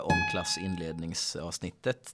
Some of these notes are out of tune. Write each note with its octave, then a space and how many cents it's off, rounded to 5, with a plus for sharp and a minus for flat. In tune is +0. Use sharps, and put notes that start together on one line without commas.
G#5 +30